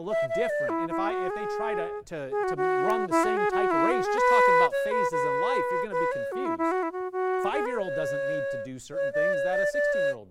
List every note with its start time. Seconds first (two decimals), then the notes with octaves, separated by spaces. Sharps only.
0.09 E5
0.29 E5
0.49 D5
0.69 E4
0.89 E4
1.09 F#4
1.30 G#4
2.30 G#4
2.43 F#4
2.57 F#4
3.10 E4
3.23 F#4
3.37 G#4
3.51 F#4
3.71 E4
3.91 F#4
4.05 G#4
4.18 B4
4.71 C#5
4.91 B4
5.11 B4
5.91 B4
6.11 C#5
6.32 F#4
6.45 E4
6.58 E4
6.71 F#4
6.83 E4
6.92 F#4
7.12 F#4
7.52 G#4
7.65 B4
7.79 C#5
8.93 C#5
9.13 D5
9.33 C#5
9.53 D5
9.73 D5
9.93 C#5